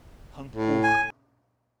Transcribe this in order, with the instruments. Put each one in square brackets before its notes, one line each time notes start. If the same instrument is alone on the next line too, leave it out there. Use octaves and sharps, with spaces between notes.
[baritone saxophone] A2
[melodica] G#5